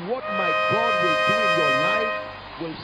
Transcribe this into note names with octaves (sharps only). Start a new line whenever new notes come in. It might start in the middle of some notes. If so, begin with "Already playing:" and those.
C5 D#5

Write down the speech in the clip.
what my God will do in your life will